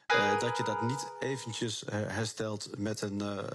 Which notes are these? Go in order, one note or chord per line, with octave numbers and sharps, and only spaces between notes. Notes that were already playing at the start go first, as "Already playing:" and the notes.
G#4 A#4 B4 G#5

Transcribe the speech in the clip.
dat je dat niet eventjes herstelt met een, eh,